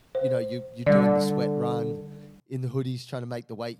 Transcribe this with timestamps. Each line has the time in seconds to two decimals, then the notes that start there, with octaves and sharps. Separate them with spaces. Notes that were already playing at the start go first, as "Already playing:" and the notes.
0.15 C5
0.86 D3 G3 D5